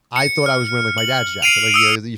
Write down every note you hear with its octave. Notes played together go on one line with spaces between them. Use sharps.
C#7
F6
F#7
C7 D7 D#7 F7
D#6 E6 C#7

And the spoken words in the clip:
I thought I was wearing like my dad's jacket. Like you, you